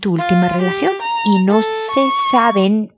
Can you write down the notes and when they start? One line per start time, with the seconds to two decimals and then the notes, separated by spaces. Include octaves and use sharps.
0.18 F4
0.62 G4
1.02 A#5
1.50 A4
1.91 C#6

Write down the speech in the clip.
tu última relación. Y no se saben